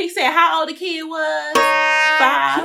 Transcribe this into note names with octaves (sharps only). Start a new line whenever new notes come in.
D#4 C#5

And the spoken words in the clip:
He said how old the kid was. Five.